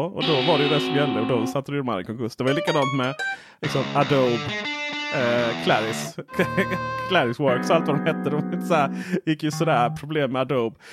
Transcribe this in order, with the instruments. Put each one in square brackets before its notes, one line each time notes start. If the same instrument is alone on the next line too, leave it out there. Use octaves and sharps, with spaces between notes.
[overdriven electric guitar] C4 F#4
[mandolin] D5
A#5
C#6
D#5
G5
[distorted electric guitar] C#2
C2
D3
G#3
D4
D4
G#2
E2
D2
[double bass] D#2 A#2 [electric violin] C5
[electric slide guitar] F#3 B3 C4 D#4 G#4
D#3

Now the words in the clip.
Och då var det ju det som gällde. Och då satte de här i konkurs. Det var likadant med liksom, Adobe. Eh, Claris, Claris Works allt vad de hette. De så här, gick ju sådär. Problem med Adobe.